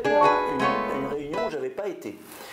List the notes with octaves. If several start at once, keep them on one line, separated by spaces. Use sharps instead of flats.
D4 G#4
F#4 G#4 B4
G#3 A3 B3 F4 C#5
B4 E5